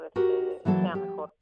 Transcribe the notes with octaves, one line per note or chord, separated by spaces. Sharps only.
F#4 G4 A#4
E3 F#3 A#3 A4
G4